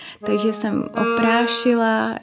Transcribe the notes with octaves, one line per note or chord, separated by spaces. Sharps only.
G#3
A#3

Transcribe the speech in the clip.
takže jsem oprášila,